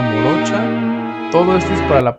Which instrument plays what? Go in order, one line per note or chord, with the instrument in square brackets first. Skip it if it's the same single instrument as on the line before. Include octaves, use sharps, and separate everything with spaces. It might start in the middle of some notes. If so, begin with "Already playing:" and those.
Already playing: [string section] D#4 G4
A#2 A#3
E4 G#4
E2 C#3 E3 G3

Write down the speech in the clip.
Morocha. Todo esto es para la